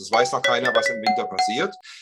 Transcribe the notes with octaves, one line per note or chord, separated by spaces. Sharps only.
G5
C#5 B6
A6
C#5
B6
F#5
F#5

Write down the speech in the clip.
Es weiß noch keiner, was im Winter passiert.